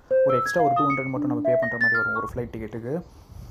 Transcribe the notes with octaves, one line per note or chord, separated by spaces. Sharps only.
C5
E6
G#6
F5
D#6
C#7
D4
E5
A#6
A6
F6
C#6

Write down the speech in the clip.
ஒரு எக்ஸ்ட்ரா ஒரு டூ ஹண்ட்ரட் மட்டும் நம்ம பே பண்ணுற மாதிரி வரும் ஒரு ஃப்ளைட் டிக்கெட்டுக்கு